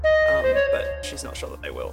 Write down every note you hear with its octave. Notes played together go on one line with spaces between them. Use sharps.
D#5
C5
C#5